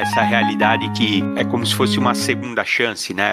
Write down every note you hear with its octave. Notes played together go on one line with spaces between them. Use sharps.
G#2 G#5
A#5
G#3 G#5
C#4 G#5
G#2 A#5
G#2
G#3
C#4
G#2
G#2
G#3
C#4
G#2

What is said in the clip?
essa realidade que é como se fosse uma segunda chance, né?